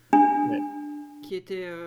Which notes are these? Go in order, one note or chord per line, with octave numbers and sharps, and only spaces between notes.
D4